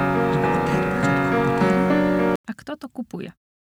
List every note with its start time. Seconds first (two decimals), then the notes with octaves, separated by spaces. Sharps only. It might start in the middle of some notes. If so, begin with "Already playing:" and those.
Already playing: E2 C#3 F#3
0.15 A#3
0.43 E2
0.73 F#3
1.03 C#3
1.32 A#3
1.61 F#3
1.90 D4
2.19 A#3